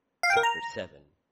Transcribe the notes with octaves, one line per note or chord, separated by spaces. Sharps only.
F5
G5
A#4
A#5